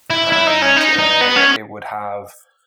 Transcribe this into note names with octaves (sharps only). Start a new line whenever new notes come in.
E4
E4
D#4
C#4
D#4
D#4
B3
C#4